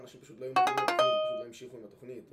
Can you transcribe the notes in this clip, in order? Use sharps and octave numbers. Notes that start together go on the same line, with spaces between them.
F#4
G#4
G#4
F4
D#5